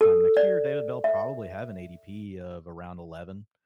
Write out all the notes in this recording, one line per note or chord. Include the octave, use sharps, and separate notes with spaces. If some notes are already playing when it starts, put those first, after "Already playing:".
A4
D5
E5